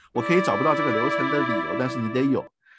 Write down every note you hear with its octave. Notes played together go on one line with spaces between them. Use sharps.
E4 D5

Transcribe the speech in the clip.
我可以找不到这个流程的理由，但是你得有。